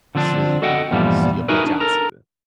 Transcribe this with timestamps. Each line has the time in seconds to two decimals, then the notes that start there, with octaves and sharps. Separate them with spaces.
0.15 D3 F3 C4 D4
0.62 F#4 A4 D#5 F#5 G5
0.91 E2 G2 A#2 F3 G3 B3
1.48 D#4 E4 F#4 G#4 A#4 B4
1.66 D4
1.80 A4 A#4 A#5